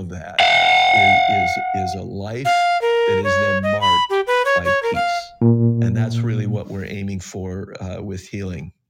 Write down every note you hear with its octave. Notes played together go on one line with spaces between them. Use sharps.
F5 F#5
F5
A#4
C#5
D#5
B5
G4
B4
C#5
C#5
A#4
F5
A#2